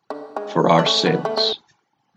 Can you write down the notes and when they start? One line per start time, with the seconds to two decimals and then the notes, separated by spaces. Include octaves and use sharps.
0.10 D3
0.36 G#3
0.79 D4
0.86 A3 C#4
1.06 B3
1.25 A3
1.37 A3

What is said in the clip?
for our sins.